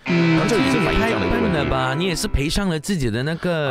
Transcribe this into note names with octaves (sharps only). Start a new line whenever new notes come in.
C3 E4